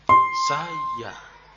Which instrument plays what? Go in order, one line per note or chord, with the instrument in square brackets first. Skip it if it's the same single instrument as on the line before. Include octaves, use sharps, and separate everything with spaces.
[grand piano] C6